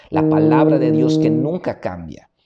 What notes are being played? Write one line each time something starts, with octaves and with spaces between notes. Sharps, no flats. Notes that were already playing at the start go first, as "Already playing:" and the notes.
D#3
D#3